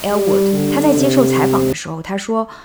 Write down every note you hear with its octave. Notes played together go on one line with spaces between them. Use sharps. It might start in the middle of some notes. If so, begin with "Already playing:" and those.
G3
D3
C3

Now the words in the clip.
Elwood，他在接受采访的时候，他说，